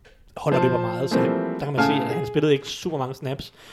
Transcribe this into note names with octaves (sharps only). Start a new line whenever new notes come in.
F3 C5 A5
E3 F3 G3 A3 A#3 C4
A2 C#3 F5 G#5 A5 F6
G#4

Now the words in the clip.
hold, der løber meget, så han, der kan man se, at han spillede ikke super mange snaps,